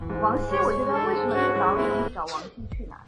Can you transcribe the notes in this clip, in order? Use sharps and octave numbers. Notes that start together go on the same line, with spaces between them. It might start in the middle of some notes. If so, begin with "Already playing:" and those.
Already playing: E3
G#2
G#2
G#3 C#5
G#3
G#3 A4
G#2
C#4 F#4
G#3
G#2 E4